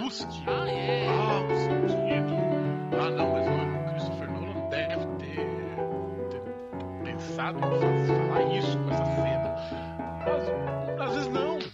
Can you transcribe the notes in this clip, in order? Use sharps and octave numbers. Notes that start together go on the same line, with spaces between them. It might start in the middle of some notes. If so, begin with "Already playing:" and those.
Already playing: A3 G4
E2
C#2 G4 B4
G4 B4
C#2
G4 B4
C#2
F#4 A4
C#3 A4 C#5
F#4 A4
C#2
D4 F#4
G3
E4
D3 D4
E4
F#3
D4
D3
B3 D4 F#4
F#2 E4 G4
D3 F#4 A4
E3 E4
F#2
F#2
F#2 E4
E4
E3
D4 F#4
F#2
E3 F#4 A4
E3
G4 B4
F#2
B3
B3
F#2
E3
E3
C#3
C#5
B4
C#2 F#4 A4
E3 F#4 A4
C#3 G4 B4
C#3 D4
E2 E4
E2 E4
E2
E2
E2
E5
F#3 B4 D5
B4 D5
C#3
C#5 E5
C#3
B4 D5
D2 G4 B4
F#3 F#4 A4